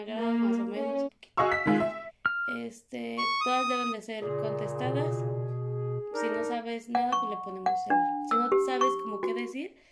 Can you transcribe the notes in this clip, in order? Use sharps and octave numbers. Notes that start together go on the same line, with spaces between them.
A#3
C#4
F#4 G#4 D#5 F5 C#6 E6
B6
D#3 G#3 F4
E5
F6
C#6
D#6
A#2 C#3 G#4
B2
D4 D#4 A#4
F#5
C#6
F#5
D4
E6
G4
C#6
F#4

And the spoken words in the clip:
agrada, más o menos, poquito. Este, todas deben de ser contestadas. Si no sabes nada, pues le ponemos el... Si no sabes cómo qué decir,